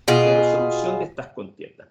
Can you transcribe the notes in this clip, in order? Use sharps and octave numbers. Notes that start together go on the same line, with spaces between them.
B2 F4 G#4